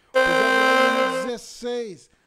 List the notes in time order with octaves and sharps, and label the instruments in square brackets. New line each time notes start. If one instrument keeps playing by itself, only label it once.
[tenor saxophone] C4